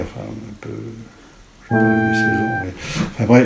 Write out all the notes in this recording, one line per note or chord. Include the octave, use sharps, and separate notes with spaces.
A#2 A3 E4 G5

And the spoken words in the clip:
enfin, un peu j'avais 16 ans.